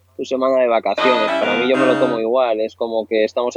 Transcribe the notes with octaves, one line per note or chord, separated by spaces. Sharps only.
F2 D4 B4 D#5
G3 C#4 E4 E5
F2 B2 D#3 B3 A#4 F5
C#3 D#4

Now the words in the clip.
tu semana de vacaciones para mí yo me lo tomo igual es como que estamos